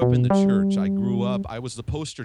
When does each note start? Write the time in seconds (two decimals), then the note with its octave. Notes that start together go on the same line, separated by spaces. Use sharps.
0.02 B2
0.30 G3